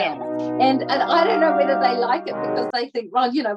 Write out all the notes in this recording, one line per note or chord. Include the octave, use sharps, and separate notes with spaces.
B2 D#4
G3 D#4 F#4 G4 D5 F5
C3 D#3 F#3 G#3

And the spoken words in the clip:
Yeah. And and I don't know whether they like it because they think, well, you know,